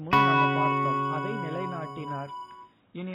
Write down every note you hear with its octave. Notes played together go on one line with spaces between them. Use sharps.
C#3 F#4 B5